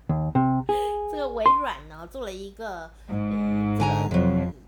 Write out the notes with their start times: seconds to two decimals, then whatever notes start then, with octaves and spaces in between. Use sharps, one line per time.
0.09 D#2
0.35 C3
0.69 G#4
1.46 C6
3.09 G#2
3.80 D3 G#5 A#5
4.11 F2 C3 F#3